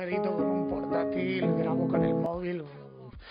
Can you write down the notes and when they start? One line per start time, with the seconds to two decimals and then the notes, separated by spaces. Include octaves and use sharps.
0.12 G#3
0.38 C#4 G#4 D#5
0.64 G#3
0.90 C#4 G#4 D#5
1.16 C3
1.42 E3 A3
1.67 C3
1.94 E3 A3